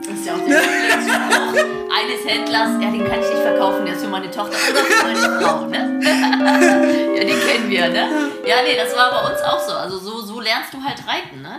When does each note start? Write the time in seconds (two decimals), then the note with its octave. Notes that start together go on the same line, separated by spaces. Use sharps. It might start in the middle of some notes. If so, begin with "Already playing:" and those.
Already playing: C#4 E4
0.28 F#4 F5
0.61 D4
0.95 A#3
1.30 F#4
1.64 G#4
1.97 G#4
2.31 D4 E5
2.66 A#3
2.99 G4 D5
3.17 D5
3.22 C#5
3.33 D4
3.45 C5
3.67 C#4 C5
4.02 C#4
4.36 E4 C5
4.70 E4 C5
5.03 A#3 C#5
5.38 D#4
5.72 C4
6.06 C4
6.40 C4 D5
6.74 E4
7.08 G4
7.42 B3
7.75 E4 C5
8.10 G#4
8.44 C#4 B4
8.78 C#4
8.89 C#5
9.12 C#4 D5
9.46 C#4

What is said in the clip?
Das ist ja auch der Lieblingsspruch eines Händlers, ja, den kann ich nicht verkaufen, der ist für meine Tochter oder für meine Frau, ne? ja, den kennen wir, ne? Ja, nee, das war bei uns auch so. Also so, so lernst du halt reiten, ne?